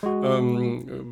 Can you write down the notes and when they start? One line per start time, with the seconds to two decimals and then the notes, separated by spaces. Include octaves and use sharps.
0.03 G#3 F#4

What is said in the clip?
em,